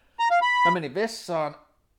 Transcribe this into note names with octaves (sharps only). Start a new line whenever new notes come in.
A#5
F5
B5